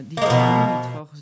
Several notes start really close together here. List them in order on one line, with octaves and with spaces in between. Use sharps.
A#3 G#3 F3 B2